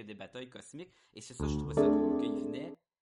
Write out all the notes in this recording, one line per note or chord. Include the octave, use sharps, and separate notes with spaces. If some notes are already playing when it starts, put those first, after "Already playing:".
D2
A3 C4 D4 G#4 A#4 D5